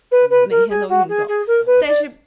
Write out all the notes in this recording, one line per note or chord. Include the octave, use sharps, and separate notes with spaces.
B4
B4
A#4
G#4
F#4
G#4
G#4
A#4
B4
D5